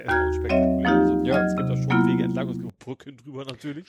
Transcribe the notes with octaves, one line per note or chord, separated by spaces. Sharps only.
D#2 F#4 A#5 F6 G#6
F#3 C4 C#5 D#5 E5
F3 A#3 D#4 F4 G4
F#3 D#5 F6 G#6
C3
F#3 A#3 B3 E4 F4